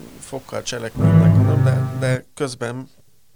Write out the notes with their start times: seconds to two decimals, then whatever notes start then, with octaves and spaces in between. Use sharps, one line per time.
0.96 G#1 E3
1.36 C3